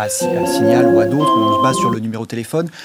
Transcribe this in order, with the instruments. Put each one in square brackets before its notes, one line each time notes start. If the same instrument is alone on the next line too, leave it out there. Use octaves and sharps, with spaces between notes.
[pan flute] C5
[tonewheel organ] F3 B3 [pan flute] A5
[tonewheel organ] F3 C#4 F4 [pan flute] C#5
[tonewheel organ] C4 E4 [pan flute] C6
[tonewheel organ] F3 G3